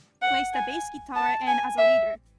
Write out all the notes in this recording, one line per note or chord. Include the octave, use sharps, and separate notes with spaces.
F#5
G#5
A5
G#5
E5